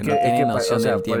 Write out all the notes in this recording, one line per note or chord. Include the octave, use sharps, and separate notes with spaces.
F5
A#4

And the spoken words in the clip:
que, no tiene noción o sea, del por tiempo.